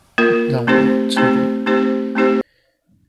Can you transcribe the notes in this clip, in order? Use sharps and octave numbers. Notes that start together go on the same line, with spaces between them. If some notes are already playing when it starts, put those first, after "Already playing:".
A#3 F4 A#4
A3 C4 D#4 G4 C5
A3 C4 D#4 G4 C5
A3 C4 D#4 G4 C5
A3 C4 D#4 G4 C5